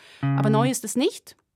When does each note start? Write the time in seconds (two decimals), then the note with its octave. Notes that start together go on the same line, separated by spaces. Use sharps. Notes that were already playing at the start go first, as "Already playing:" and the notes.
0.23 C#3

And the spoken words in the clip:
aber neu ist es nicht.